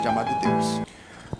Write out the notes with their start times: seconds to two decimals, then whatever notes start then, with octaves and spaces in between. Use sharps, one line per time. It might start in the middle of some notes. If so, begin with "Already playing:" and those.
Already playing: G#2 E3 G#5
0.09 G5
0.27 G#5
0.45 A2 E3 G3 G#5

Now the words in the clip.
de Amado de Deus.